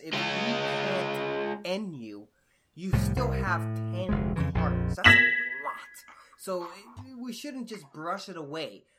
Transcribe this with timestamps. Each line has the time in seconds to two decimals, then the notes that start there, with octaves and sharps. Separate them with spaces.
0.13 G#3 F4
2.92 C2 A2 F3 G3
3.16 C2
3.47 A2
4.09 F1 D2 G#3
4.36 F2 C#3 E3
4.55 A#1 F2 F3
5.04 G#6 A#6 B6 E7 F#7